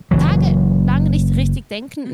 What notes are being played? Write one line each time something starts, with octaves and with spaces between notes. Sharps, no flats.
F#1 E3 F#3